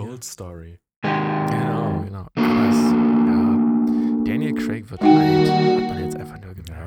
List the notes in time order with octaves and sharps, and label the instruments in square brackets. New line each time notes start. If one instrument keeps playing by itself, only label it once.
[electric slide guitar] D#3 G#3 G4
A3 A#3 D4 F#4 D5 F5
[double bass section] D#3 G3 A#3 [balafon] G#3 D#4 G5 [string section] F#4